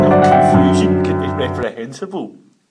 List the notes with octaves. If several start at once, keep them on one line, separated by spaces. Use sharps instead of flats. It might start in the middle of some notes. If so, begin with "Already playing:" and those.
Already playing: G2 D3 F#3 C5 E5
D5 F#5
F#5
E5 G5
F#2 D3 F#3